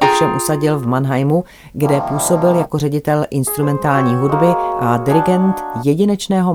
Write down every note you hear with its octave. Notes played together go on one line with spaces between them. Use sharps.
F4 G#4 G5 A#5
C3 D#3 F3 G3 A#3
G#4
C5
F#4 C#5 G5 E6
G#3 A#3
D4 D#5 F#5 G#5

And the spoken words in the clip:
ovšem usadil v Mannheimu, kde působil jako ředitel instrumentální hudby a dirigent jedinečného